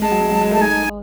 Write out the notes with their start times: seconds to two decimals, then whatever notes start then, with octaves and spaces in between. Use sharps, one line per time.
0.02 G#3 A5
0.11 F#3
0.21 G#3
0.31 F#3
0.41 G#3
0.51 A3 A5
0.61 D#4 G#5